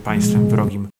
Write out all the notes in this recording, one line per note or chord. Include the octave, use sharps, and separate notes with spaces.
F3
G#3
A#2
B2
C#3